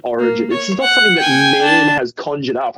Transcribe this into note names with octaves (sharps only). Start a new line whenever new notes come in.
A#3
C#5
F#5
G5 G#5
D4 A5